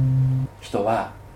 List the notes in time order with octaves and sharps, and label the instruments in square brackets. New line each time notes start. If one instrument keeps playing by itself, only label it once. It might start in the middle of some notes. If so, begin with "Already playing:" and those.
Already playing: [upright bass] C3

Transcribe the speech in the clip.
人は